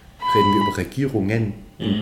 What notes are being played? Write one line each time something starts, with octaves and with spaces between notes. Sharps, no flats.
B5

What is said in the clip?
reden wir über Regierungen im Mhm.